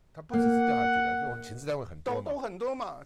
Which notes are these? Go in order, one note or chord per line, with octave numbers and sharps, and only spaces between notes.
A#3 F#5